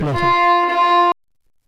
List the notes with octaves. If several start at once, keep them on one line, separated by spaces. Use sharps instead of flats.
F4
F4